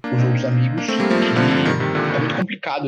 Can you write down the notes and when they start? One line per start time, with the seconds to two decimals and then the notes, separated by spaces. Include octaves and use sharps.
0.04 A#3 D4
0.18 C4 D#4
0.78 A#3 D4
0.88 A3 C4
0.99 G3 A#3
1.10 F3 A3
1.22 F3 A3
1.36 D3 F3
1.51 D3 F3
1.65 D#3 G3
1.80 C3 D#3
1.95 A#2 D3
2.10 G2 A#2